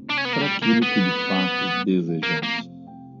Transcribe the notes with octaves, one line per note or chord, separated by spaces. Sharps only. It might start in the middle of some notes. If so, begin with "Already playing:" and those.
D4
C#4
B3
A#3
G3
A#3
B3
A#3
A#3